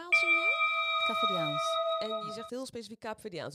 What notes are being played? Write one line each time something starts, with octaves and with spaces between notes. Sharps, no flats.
E5 D#6 D7